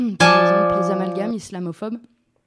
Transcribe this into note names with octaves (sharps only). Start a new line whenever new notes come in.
F3 D5 G#5 A5